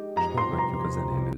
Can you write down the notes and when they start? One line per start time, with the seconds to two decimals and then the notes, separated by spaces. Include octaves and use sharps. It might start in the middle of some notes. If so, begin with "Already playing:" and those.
Already playing: G#3 D#4 G4
0.16 F2 A#5
0.38 C6
0.47 C3 G3
0.58 A#5
0.79 F2
1.11 C3 G3